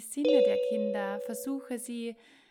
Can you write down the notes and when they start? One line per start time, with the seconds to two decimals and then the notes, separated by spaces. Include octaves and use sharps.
0.25 B4 C#5